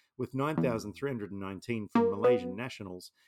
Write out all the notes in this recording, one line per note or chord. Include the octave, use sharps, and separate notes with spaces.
E2
A#3
B3